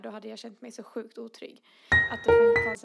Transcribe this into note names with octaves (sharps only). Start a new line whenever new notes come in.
A#6
A#4
B6